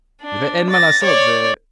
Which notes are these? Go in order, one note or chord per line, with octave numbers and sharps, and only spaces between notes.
D4
A6 A#6
C#5 D5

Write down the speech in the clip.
ואין מה לעשות, זה